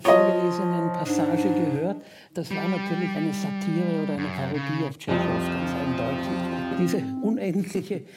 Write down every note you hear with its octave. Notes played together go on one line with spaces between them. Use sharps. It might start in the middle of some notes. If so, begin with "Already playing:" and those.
F3 F4 C#5 D#5
G#2 D4
G3
F#2
C#3
C2 F2 F3 C4